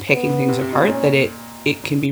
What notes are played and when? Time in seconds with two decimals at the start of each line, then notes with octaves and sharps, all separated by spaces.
0.12 B3
0.49 C3
0.61 C3
0.73 B2
0.84 A#2 C#4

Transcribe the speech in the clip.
picking things apart that it it can be